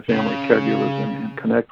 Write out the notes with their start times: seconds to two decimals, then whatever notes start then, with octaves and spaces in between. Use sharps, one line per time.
0.09 C#3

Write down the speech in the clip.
family caregivers and, and connect